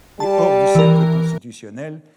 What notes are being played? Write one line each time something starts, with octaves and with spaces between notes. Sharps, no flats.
G3 A5
E3 A#4